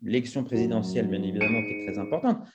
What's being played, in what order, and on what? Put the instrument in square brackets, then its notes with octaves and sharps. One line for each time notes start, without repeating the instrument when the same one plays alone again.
[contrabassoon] F#2 [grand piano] F#3
[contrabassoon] G#2 [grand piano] C#7 D#7